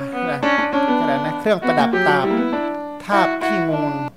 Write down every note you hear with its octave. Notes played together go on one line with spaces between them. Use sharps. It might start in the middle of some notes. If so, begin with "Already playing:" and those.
Already playing: C#4
B3
C#4 D4
D4
C#4 D4
B3
B3 F#4
A#3
F#3 G4
F#3
G3 E4
A#3
B3
D4
E4 F#4
E4 F#4
D4